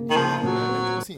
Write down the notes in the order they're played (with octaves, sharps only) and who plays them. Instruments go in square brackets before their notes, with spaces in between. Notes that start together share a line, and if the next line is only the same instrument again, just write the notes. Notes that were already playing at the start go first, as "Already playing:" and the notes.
Already playing: [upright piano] C#3 A#3
[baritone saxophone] D#3
[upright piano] C#3 [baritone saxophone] F3
[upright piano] A#2 [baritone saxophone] F#3
[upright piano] C4